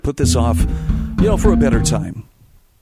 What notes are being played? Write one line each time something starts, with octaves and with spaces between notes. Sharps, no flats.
E2
D#3
A3
F3
A3
A#3
D#3